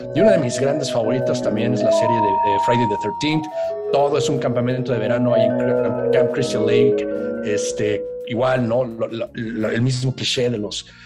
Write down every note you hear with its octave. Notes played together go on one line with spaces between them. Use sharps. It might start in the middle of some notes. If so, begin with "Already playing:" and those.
Already playing: B2 C#5
E5
D#5
D#5
B2 C#5
C#5
G#2 D#5
D#5
E5
B5
A#5
A#5
A#5
G#5
A#5
F#5
E5
G#4
A#4
B2
B2
B2
E5
D#5
C#5
B4
A#4
C#5
D#5
G#2 A#4
G#4
C#5
A#2 B4
C#5
B4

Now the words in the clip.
Y una de mis grandes favoritas también es la serie de Friday the 13th. Todo es un campamento de verano ahí en Camp, Crystal Lake. Este, igual, ¿no? el mismo cliché de los